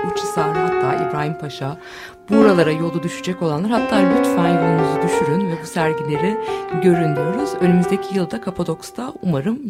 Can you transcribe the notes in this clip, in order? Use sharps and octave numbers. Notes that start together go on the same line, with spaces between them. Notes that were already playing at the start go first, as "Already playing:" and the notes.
Already playing: G#4 A4
G#4
G#4
F#4
F#4
F4
C#4
C4
C4
C#4
B3
F4
A4
G4
A4
A#4
A#4
A4
G4
F#4
F4
B4
G4
F#4
G4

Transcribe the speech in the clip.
Uçhisar hatta İbrahim Paşa buralara yolu düşecek olanlar hatta lütfen yolunuzu düşürün ve bu sergileri görün diyoruz. Önümüzdeki yılda Kapadoks'ta umarım